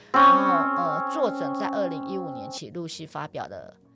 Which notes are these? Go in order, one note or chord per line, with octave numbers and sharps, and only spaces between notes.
C4 C#4